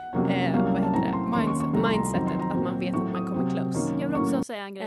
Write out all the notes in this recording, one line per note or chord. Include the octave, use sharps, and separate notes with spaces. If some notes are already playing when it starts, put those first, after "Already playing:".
Already playing: F#5
F2 C3 F#3 A#3 C#4
C2 C3 F#3 A#3 C#4 F5
A5
A2 F#3 C4 A#5
C6
D#2 D#3 A#3 C#4 C6
C#6
C#6
C2 C3 F3 A3 A#5
C6
A#5
F2 D#3 F#3 C4 A#5
C6
A#5
A#2 F#3 C4
A2 F#3 A3 C4 C#6
D#6
C3 F#3 C4
F#2 D#3 A#3 C#4
A2 F#3 A#3 C#4 C#6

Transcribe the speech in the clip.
eh, vad heter det? Mindset. mindsetet att man vet att man kommer close. Jag vill också säga en grej.